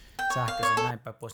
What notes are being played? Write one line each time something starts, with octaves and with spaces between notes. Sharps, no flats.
G5
C#5
F5
C#5
A4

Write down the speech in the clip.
sähköisin näin päin pois.